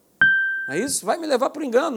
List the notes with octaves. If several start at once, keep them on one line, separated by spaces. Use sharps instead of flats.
G6